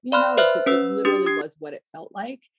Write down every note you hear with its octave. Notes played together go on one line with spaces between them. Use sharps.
D5 F5 B5 C6 F6 F#6
B4 C5 E5 F6 F#6
C#4 B4 E6
D4 G4 D#6 A6
D#6 G#6 C7